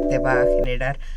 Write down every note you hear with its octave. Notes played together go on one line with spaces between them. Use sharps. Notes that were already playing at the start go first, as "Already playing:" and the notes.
Already playing: D4 F#4 B4 D5 E5
F#4 B4 D5